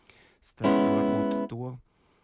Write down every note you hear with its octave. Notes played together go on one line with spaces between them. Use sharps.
G#3 B3 C#4 E4